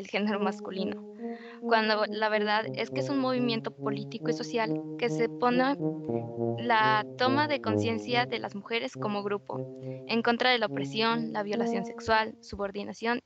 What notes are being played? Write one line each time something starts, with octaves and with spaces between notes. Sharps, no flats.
G#3
G#3
A#3
A#3
G#3
G#3
C3
C3
C#3
C#3
D#3
D#3
D#3
F3
D#3
A#2
A#2
C3
A#2
G#2
C3
C3
C3
C3
C#3
D#3
A#3